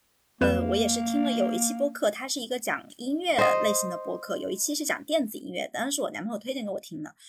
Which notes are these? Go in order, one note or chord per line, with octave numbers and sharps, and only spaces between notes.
F2 A#3 B4 E7
C5 D#5